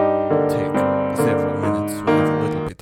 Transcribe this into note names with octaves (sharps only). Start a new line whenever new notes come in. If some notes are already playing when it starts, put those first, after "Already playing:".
Already playing: G2 D#4 G4
D3 A#3
G2 C4
D3 A#3
G#2
D#3 A#3